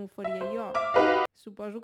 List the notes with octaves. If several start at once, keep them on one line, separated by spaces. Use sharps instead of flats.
E5
C5
E5 D6 F6
D#4 F#4 G4 B4 D#5 F5